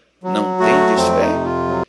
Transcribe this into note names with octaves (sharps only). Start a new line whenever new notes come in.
F#3
A3 F#4
F2 C4
D#4
C3
F4
F#3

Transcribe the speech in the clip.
não tendes fé?